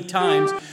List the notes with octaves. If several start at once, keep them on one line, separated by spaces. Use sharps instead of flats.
G4